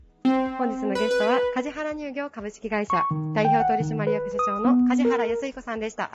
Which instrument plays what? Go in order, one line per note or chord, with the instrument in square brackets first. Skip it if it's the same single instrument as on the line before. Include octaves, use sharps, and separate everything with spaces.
[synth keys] C4
B4
B4
[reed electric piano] C#6
D#3
G5
F#5
D#3
B4
D#6
B3
A#4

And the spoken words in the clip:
本日のゲストは、梶原乳業株式会社、代表取締役社長の梶原康彦さんでした。